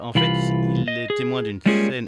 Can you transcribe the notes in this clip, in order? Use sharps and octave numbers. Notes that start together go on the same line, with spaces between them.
C2 E3 F4 B5
D#5
G#4
G3 G#3 A#3 C#4 F4 G#4